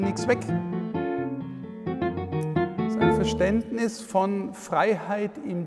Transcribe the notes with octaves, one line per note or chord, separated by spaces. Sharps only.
A2 F4 A4
F4 A4
A2
F#4
F3 F4
A3 F#4
C#4 F4 A4
C3
F#3
A3
C4 F#4
F4
F#2
F#4
D#3 F#4
F#3 F4
A3 F#4
D#2 F4 A4